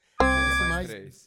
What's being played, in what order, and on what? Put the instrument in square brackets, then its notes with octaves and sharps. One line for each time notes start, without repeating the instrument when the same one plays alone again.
[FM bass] C2 [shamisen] C4 [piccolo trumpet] D6 [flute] G#6